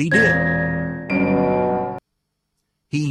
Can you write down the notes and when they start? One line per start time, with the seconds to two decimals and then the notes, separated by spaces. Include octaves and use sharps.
0.12 E1 A#2 C4 G#6 A#6
1.10 G1 F#2 B2 D7